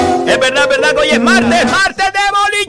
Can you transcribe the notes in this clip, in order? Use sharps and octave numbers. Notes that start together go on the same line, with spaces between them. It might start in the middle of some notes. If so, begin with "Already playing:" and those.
Already playing: C4 F4 G4
C5
C5
A#4
C5
A#3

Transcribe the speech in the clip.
Es verdad, es verdad que hoy es martes, martes de